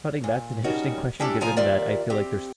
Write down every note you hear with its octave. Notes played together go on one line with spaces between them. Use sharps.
A#2
G3 C#4 D#4 F#4 A#4 C#5
G3 C#4 D4 E4 G4 A4
C3 F3 G#3 F4 G#5 A#5
D#2 F4 A#4 D5 E5
C4 G4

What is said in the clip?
funding, that's an interesting question, given that I feel like there's